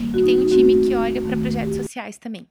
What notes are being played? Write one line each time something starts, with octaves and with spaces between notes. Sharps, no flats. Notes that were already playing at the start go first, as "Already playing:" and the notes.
Already playing: G2 D#3 G3 A#3
F#4
D#4
F#4
D#4
F#2 F#3 A3 C4 F#4
D#2 D#3 A3
G4